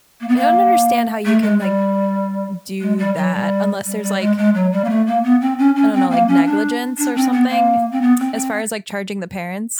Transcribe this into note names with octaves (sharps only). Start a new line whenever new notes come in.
A#3
B3
A#3
A3
G#3
G3
G#3
G3
F#3
G3
G3
G3
G#3
G#3
F#3
G3
A#3
A3
A#3
B3
C4
C#4
C#4
C4
A#3
C#4
D4
D4
C4
B3
A#3
C4
B3
C4
C4